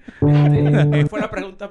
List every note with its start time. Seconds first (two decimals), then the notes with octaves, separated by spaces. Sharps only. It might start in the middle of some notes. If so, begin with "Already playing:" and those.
0.22 D3
0.56 D3